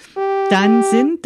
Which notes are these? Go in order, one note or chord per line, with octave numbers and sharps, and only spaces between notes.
G4
G4